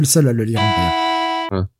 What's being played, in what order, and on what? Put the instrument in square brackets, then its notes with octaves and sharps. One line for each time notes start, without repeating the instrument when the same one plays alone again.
[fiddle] E4 [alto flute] F#5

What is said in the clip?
le seul à le lire, Empire. Ouais,